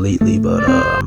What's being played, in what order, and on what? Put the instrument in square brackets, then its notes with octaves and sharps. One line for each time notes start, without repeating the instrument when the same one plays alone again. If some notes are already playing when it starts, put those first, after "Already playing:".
[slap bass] C4
A3
[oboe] D5
[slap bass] C4 [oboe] C5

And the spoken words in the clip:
lately, but uh, I'm